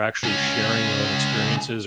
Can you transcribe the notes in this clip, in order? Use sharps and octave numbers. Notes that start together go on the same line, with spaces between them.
C#2 C#4